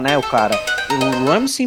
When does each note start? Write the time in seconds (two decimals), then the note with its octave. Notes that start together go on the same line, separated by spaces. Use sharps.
0.08 G4
0.23 A4
0.38 C5
0.52 D#5
0.67 F#5
0.78 G5
0.90 A#5
1.01 D#5
1.12 C5
1.27 A4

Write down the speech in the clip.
né, o cara. O Ramsey